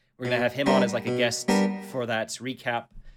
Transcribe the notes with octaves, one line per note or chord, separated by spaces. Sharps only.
B2
G3 B3 D4 A#4
B2
G3 B3 D4 A#4